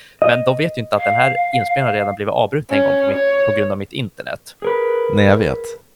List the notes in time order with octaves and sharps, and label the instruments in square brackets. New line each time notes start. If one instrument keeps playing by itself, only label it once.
[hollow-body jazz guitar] D#5
[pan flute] F5
[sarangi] C#4
C#5
[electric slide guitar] G#4 A#4 B4